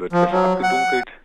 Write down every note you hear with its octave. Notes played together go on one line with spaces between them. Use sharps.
F3
F#3
F#5